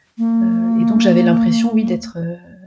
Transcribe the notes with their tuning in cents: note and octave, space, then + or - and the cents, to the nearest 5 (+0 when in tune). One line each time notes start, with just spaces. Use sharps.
A#3 -35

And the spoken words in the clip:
et donc j'avais l'impression, oui, d'être,